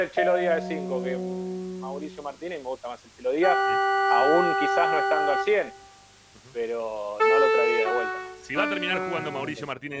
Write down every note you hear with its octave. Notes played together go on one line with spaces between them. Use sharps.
F#3 D#5 F5
G4 F#6
A4
F#4
D4
F#3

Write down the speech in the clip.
el Chelo Díaz de 5 que mm, Mauricio Martínez, y me gusta más el Chelo Díaz, aún quizás no estando al 100, pero no lo traería de vuelta, ¿no? Si va a terminar jugando Mauricio Martínez